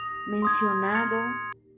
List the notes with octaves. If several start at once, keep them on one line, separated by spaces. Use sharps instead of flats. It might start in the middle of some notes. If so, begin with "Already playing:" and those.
Already playing: D#6 A#6 F7
C6 D#6 G#6
C6 F6 G#6 C#7 F7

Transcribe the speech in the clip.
mencionado